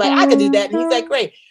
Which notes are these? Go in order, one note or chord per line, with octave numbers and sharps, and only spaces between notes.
C#4
E4